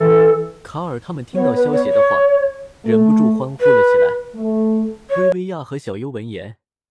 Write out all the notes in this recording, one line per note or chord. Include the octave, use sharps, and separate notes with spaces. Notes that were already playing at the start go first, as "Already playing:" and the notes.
Already playing: E3 A4
B3 C#5
B4
C#5
C#5
A3
B4
A3
C#5